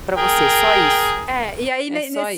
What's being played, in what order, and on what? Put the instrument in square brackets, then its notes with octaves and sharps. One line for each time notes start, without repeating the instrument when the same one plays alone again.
[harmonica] G#4 A#4 G5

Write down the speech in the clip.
pra você, só isso. É, e aí, É nesse isso.